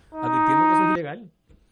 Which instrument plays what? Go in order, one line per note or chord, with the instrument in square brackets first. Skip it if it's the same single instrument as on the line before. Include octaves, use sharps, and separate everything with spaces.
[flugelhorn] D#4